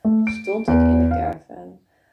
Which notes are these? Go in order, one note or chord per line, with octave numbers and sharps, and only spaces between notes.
A3
D7
E2
F5